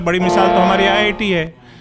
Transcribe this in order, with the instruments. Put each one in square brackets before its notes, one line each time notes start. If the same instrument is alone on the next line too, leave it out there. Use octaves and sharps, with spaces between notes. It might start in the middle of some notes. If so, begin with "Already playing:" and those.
[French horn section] A#2 F3 A3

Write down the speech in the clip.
बड़ी मिसाल तो हमारी आईआईटी है।